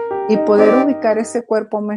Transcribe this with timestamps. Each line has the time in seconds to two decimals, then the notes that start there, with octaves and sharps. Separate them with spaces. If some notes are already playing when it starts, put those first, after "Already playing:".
Already playing: A#4
0.11 G4
0.34 D#4
0.57 C4 D#4 G4 D5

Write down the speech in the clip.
y poder ubicar ese cuerpo